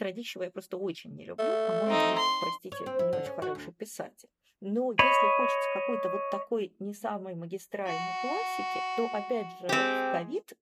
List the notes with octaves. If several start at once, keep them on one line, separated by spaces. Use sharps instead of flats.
A3
C4 D#4
C6
C#5
C4
E4
D3
C#4
F#4
D2
C#5 D#5 B5
F#4
G#3 C4 G4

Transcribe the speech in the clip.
Радищева я просто очень не люблю. По-моему, он, простите, не очень хороший писатель. Но если хочется какой-то вот такой не самой магистральной классики, то, опять же, в ковид